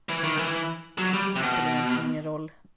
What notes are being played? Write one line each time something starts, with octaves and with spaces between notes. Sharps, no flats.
E3
D#3
E3
F#3
G3
C3
B2